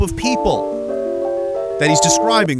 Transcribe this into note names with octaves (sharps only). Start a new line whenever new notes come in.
E4
A4 D5 F5 A5
D4
G4 A#4 D5
A#3
C#4 G4 C#5 E5
F4
C#5 G5
G4
A#4 E5
G4
D5 F5 A5
E4
A4 D5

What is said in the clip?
of people that he's describing